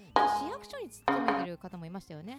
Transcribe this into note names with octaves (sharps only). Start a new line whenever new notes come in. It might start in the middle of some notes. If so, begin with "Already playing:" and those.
G#3
C#3
C#3